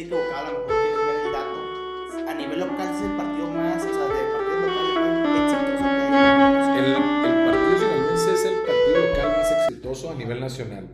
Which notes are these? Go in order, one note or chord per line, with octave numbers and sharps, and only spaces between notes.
B4
A4
A4
F#4
E4
C#4
D4
E4
G4
A4
G4
F#4
E4
D4
C#4
C#4
C#4
C#4
C#4
D4
E4
G4
A4
B4
C#5
E5